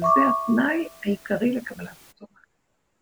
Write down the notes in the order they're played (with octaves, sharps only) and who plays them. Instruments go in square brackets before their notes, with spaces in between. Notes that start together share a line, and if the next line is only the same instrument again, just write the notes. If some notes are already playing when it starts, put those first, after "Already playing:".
[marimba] E5 C#6 D6